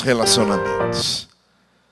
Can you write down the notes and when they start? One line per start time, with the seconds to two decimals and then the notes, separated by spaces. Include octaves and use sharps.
0.23 G2 G3 G4
0.38 A#4
0.51 C5
0.65 A#4
0.80 A#2 F3 D5